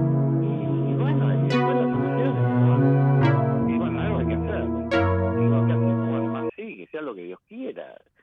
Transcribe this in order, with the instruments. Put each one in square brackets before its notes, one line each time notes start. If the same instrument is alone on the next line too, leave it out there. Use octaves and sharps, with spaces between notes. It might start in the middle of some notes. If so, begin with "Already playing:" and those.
Already playing: [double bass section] C#3 [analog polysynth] E3 A#3 E4
[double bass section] C#3
[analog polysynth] B3 F#4 B4
[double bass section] C#3
B2
C#3
[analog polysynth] A#2 A#3 E4
[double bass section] E2
[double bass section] F#2 [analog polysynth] A#3 E4 A#4 C#5
[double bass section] A#2